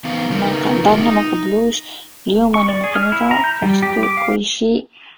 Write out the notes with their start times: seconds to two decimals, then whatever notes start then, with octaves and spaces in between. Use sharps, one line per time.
0.05 E3 B3 C4 D#4 F5
0.30 C#3 A#3 D#4 A#4 B4
0.83 B2 D#3 G3 A#3 E4 F4
1.00 D#4
2.54 C#6
2.69 D5
2.84 G#4
2.95 F6
3.12 E4
3.31 A#5
3.44 G6
3.62 G3
3.82 G4
4.03 D6
4.17 F5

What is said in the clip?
ما دارنا ما قبلوش. اليوم راني مقنوطة parce que كل شيء